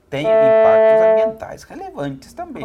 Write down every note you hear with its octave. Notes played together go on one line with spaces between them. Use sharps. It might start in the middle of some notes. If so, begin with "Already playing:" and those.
A3